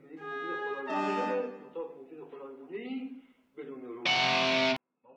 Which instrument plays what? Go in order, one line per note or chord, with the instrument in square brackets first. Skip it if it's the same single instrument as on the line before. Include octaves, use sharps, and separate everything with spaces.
[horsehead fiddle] G#4
[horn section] G3 D#5 A5 [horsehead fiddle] D4 G4
[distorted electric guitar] C3 F#5